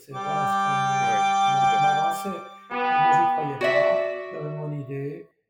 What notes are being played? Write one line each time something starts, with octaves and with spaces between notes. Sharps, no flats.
G3 G5 D6
B3 G4
F#4 D5 E5